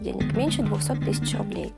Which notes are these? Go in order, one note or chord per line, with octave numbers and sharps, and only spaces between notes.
D2 D3 G#3 B3
F#3 A#3
G#3 B3
D2 D3
A#3
D2 D3 G#3 B3
A#3 D4
A#3 D4
G#3 B3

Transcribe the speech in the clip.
денег, меньше 200 тысяч рублей.